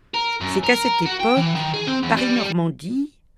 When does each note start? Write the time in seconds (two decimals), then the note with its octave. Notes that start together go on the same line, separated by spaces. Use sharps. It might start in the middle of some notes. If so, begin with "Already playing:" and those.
0.14 A#4
0.41 F#2
0.64 A#4
1.05 F#4
1.20 G5
1.37 E3
1.55 D#3
1.74 G#4
1.87 C4
2.03 E2
2.17 G3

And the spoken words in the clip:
c'est qu'à cette époque, Paris-Normandie,